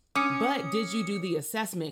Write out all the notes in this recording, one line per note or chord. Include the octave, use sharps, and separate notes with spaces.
C#4 D6 D#6 C#7